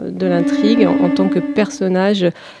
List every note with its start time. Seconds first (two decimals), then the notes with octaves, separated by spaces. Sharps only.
0.21 C#4 D4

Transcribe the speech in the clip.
l'intrigue en, tant que personnage